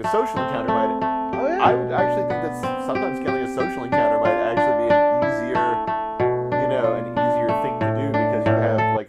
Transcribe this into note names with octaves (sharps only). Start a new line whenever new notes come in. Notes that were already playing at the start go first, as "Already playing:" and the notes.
A3
C4
A3
A3
G4
B2
D4
B3
C4
G4
G4
G4
D4
F4
D4
D4
E4
A3
A3
B2
D4
F4
D4
A3
A2
D4
A2
A4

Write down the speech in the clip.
a social encounter might oh yeah, I would actually think that sometimes scaling a social encounter might actually be an easier, you know, an easier thing to do because you Oh, yeah. have like